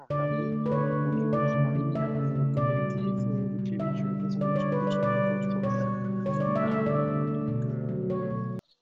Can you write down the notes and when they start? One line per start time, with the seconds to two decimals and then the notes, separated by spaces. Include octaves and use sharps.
0.10 D3 D5
0.31 A3
0.52 A3
0.66 B4
0.72 D3 C#5
0.92 D3
1.12 A3
1.33 C#3 D5
1.54 C#3
1.75 E3
1.95 A3 E5
2.15 C#3
2.35 C#3
2.57 B2 D5
2.76 G3
2.98 G3
3.18 B2
3.38 B2
3.59 G3
3.79 D3 E5
3.99 G3
4.20 G3
4.41 D3 D5
4.56 C#5
4.61 D3
4.72 B4
4.82 G3 D5
5.03 B2 D5
5.23 G3
5.44 G3
5.63 B2 C#5
5.84 B2
6.04 G3
6.26 D3 C#5
6.40 D5
6.46 A3
6.56 E5
6.66 A3
6.71 E5
6.86 D3 D5
7.08 D3
7.27 A3
7.48 B2
7.69 B2
7.89 F#3
8.10 A3 C#5
8.30 B2